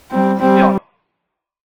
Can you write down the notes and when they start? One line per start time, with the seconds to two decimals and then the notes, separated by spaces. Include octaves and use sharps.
0.11 G3 C4
0.40 G3 C4